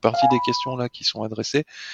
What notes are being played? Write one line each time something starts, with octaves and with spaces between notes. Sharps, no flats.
F5
G#5
B5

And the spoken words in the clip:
partie des questions là qui sont adressées.